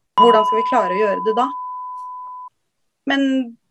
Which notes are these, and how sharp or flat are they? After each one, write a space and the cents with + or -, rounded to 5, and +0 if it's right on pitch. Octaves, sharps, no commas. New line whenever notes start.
B5 +25